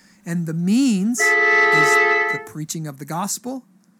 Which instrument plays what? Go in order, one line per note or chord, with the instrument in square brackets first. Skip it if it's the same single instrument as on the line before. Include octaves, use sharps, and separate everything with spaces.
[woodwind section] F4 G#4 A4 [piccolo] B6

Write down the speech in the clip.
And the means is the preaching of the gospel,